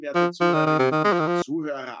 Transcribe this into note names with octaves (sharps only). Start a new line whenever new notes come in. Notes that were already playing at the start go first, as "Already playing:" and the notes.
F3
F3
D#3
D#3
C3
D#3
G#3
F3
D#3
F3